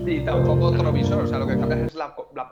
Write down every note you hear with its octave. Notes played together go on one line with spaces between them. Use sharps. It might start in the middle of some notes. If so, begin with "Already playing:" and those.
Already playing: C2 A#2 F3 D5
A#4
F2 C3 F3 A3 C4 C5
G2 F3 A#3 D4
C2 A#2 G3 A#3 D4 A#4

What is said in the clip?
y, tampoco otro visor, o sea, lo que cambias es la,